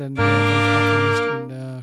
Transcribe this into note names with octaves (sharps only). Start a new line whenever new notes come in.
G#2 A#3 D4 A#4 F5 D6